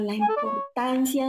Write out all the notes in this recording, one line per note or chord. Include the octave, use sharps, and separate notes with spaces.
G#5
A4
D5
C#5